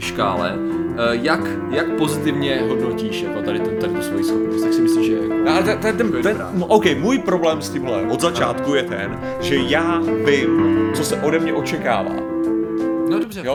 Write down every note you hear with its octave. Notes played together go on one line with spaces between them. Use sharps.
F2
C3
G3
E3
F2
C3
G3
E3
G2
F3
E4
A3
G2
F3
E4
A3
F3
A3
F3
D4
F3
A3
F3
D4
E3
A3
E3
E4
E3
A3
E3
E4
F2
C3
F2
E3
F2
C3
F2
E3
G2
F3
E4
A#3
G2
F3
E4
A#3
F2
C3
C4
F3
F2
C3
C4
F3
G2
E3
G2
A3
G2
E3
G2
A3
C3
G3
E4
C4
C3
G3
E4
C4
E3
A3
E3
C4
E3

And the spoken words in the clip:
škále, eh, jak, jak pozitivně hodnotíš jako tady, ten, tady tu svoji schopnost? Jak si myslíš, že je jako... No, ten, ten, ten, Jako je ten, m- OK, můj problém s tímhle od začátku je ten, že já vím, co se ode mě očekává. No dobře, Jo?